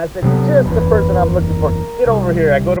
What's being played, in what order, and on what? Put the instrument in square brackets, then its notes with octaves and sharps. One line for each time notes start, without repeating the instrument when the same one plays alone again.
[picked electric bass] C3 F#3 B3 [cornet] A4
[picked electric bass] F#1 E2 [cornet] B4
[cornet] A#4
[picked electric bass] C2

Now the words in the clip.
I said, just the person I'm looking for. Get over here. I go to